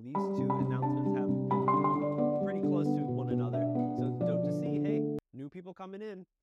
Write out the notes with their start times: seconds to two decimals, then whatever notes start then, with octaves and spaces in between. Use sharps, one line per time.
0.15 G3 B5
0.38 C3
0.50 B5
0.60 C3
0.82 D4 A5
1.05 G3
1.28 C3
1.51 G3 B5
1.68 C6
1.73 D3
1.84 C6
1.95 D3
2.01 D5
2.18 B3 D5
2.41 G3
2.63 D3
2.86 B3
3.08 B2
3.31 B2
3.53 D4 E5
3.75 B3
3.98 B2
4.20 F3 D5
4.43 D3
4.66 D3
4.88 A3